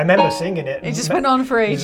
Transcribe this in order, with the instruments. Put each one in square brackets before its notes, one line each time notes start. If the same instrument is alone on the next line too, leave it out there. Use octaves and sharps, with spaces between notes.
[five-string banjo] D#4 C#5 G#5 A#5